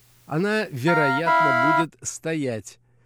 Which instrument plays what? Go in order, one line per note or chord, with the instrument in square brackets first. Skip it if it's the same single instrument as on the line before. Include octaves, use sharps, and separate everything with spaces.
[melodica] F5 A#5
E4 F5 B5